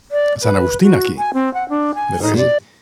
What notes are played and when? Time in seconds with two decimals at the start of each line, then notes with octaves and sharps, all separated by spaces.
0.11 D5
0.43 B4
0.82 F#4
1.18 G#5
1.34 C4
1.54 F#5
1.69 D4
1.95 G#5
2.22 D#4
2.37 D5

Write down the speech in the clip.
San Agustín aquí. ¿Verdad? Sí.